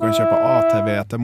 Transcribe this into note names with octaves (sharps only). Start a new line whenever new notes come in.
E4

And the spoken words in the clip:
kan kjøpe ATV til